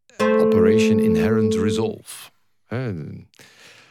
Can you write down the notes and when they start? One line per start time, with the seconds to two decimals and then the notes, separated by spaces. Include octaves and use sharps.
0.20 A3 C5